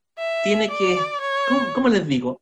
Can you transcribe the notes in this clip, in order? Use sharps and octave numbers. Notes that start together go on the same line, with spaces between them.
E5
D5
C#5